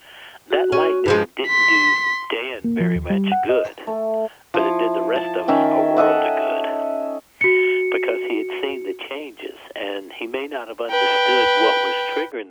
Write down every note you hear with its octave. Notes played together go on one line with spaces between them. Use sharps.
F#4
C#4
G2 F3 G#3
C6 B6
A#3
F3
D#2
G3
F#5
D#5
A3
F3 E4
A5
D#3 C#4 E5 G5
A4 D#5 E5 F#5
F#4 C#7
B4 G5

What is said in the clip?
that lightning didn't do Dan very much good, but it did the rest of us a world of good." Because he had seen the changes and he may not have understood what was triggering